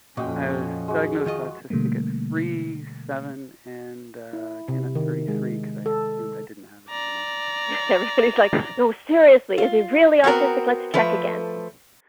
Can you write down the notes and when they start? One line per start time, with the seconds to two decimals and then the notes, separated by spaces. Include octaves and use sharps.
0.17 F2 A#2 C#4 F#4 D#5 G5
0.88 G#3 F#4 G#4
1.26 D#3 F4 D#5
1.70 B2 D3 G3 A3 A#3
4.33 E4
4.68 C3
4.95 D#3
5.28 G#3
5.86 A4
6.90 D5 A#5
9.58 F4
10.24 B3 C4 F#4 A#4
10.94 F3 A3 B4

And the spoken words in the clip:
I was diagnosed autistic at three, seven, and uh, again at 33 because I assumed I didn't have it anymore. Everybody's like, "No, seriously, is he really autistic? Let's check again."